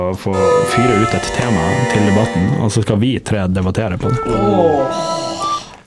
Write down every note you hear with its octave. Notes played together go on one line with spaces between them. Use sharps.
E2 B2 F4 A4 B4 D5 D#6
F#4 F5 E6
A#3 G4 B4 A#5
A4
A4
G#5
E4
D6